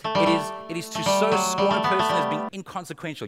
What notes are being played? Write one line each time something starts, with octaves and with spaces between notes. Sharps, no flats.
A3
G3
A3
A3
G3
F#3
G3
A3
B3
A3
G3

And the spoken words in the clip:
It is, it is to so scorn a person as being inconsequential.